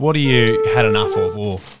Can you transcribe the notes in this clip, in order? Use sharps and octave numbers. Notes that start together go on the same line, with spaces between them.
A#4
A4
G4
A4